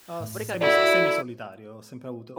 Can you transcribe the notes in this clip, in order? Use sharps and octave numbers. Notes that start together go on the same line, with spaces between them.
A2
E4 F#4 A4 D5